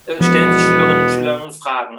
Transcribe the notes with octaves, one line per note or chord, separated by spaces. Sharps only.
E1 B2 F3 B3